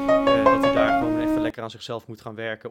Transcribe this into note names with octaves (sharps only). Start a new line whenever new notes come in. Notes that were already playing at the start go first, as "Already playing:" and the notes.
Already playing: C#4
D#5
C#5
C5
C#5
D#5
F5
D#4